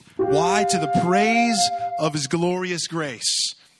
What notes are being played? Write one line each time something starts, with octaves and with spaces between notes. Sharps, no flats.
G4 F5